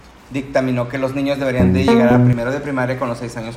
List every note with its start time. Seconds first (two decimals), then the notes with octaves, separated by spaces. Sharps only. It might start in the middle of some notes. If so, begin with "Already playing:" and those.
1.60 F#2
1.88 A#3
2.10 B2